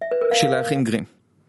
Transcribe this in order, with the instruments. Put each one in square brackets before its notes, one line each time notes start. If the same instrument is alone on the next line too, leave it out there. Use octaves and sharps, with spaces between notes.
[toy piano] E5
B4
A#4
F5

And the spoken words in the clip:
של האחים גרים.